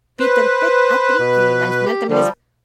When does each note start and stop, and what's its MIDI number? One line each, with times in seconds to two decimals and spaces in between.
0.20 1.85 71
0.20 1.17 72
1.19 1.85 47
1.86 2.08 67
2.09 2.23 50
2.09 2.29 53
2.09 2.29 55